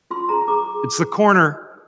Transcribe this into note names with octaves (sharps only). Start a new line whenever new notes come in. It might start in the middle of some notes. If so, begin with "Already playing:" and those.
F4 C6
G#4 A#5
G#4 D6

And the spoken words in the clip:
It's the corner